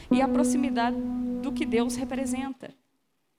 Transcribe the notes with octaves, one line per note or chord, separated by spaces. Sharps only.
B3